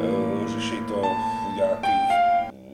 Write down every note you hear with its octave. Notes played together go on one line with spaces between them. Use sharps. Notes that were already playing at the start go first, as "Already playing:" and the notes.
Already playing: A2 E3 A#3
A5
G5
F5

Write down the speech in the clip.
řeší to v nějakých